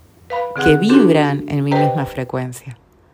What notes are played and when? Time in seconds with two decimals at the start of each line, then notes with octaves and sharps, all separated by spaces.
0.30 B4 F5 B5
0.56 D3 C4 G#4 F#5 F#6
0.89 D4 F#4 G4 A4 C6
1.71 G4 B4 C5 D#5 G5 A#5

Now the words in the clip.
que vibran en mi misma frecuencia